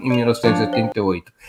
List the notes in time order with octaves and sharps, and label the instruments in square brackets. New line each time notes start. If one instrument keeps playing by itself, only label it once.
[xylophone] D5 D#7 F7
[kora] F3 D4 C#5
[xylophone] C5 G5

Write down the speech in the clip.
em 1988,